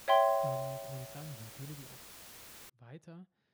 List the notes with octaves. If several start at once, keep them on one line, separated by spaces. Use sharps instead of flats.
C#5 E5 G5 C6